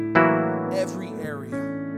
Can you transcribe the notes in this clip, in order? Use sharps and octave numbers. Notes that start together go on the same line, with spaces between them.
E3 F#3 A#3 E4 F#4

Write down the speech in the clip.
every area.